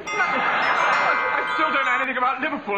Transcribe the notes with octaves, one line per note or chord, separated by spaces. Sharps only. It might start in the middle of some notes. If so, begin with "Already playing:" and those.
A5 D#6 C7 F7
B5 D6 E6 A#6 C7
C#6 D#6 F6 C#7 D7
A5 F#6 G6 B6 C7 D#7
D#6 F6 G7
C#6 E6 D#7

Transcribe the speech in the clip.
I, I still don't know anything about Liverpool.